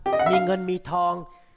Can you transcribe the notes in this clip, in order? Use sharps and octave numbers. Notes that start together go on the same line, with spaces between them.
G4
D#5
F#5
E5
F5